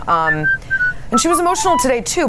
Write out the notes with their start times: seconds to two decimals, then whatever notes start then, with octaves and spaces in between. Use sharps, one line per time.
0.09 D6
0.27 A6
0.43 G6
0.71 G6
0.79 F#6
1.14 E6
1.31 D6
1.48 B5
1.56 A5
1.65 B5